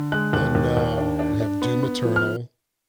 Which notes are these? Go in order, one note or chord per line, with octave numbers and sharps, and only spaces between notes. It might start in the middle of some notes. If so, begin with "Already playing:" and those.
Already playing: D3
G#3 F#6
D#2 F#6
D#2
D#2
D4
D4
D4
B3
B3
F3
F6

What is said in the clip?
Then uh, we have Doom Eternal,